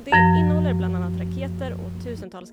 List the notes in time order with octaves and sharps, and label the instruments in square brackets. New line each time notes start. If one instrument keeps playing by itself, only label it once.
[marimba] F#2 F3 A#6